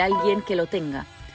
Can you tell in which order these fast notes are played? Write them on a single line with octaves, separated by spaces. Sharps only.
B5 E5 B4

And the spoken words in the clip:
alguien que lo tenga.